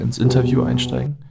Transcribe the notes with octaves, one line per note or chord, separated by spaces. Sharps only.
E2 B2 G3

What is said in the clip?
ins Interview einsteigen?